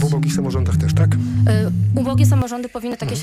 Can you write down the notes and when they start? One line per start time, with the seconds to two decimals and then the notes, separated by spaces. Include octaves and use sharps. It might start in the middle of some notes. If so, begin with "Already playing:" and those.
Already playing: D#3
0.13 C#4
0.34 F#3
0.54 F2
0.73 D#3
0.93 G#2
1.13 B3
1.34 G#2
1.54 F3
1.73 G#2
1.94 B3
2.14 G#2